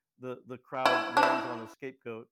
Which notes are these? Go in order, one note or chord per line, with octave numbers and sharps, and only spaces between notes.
E4
D4
E4